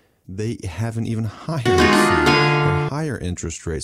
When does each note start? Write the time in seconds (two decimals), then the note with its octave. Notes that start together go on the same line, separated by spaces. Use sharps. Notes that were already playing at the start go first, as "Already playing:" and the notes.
1.65 F#4
1.78 G#3 D#4 F4
1.93 D4
2.26 D3 D#5 F5 G#5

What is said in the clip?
They have an even higher fee or higher interest rate.